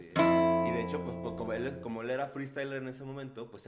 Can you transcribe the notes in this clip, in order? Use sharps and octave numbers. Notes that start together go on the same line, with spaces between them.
F2 E4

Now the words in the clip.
este pedo. Y de hecho, pues, pues, como, él, como él era freestyler en ese momento, pues